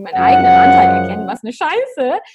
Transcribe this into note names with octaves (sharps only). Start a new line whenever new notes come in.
F#2 C#3 F3 G#3 F#5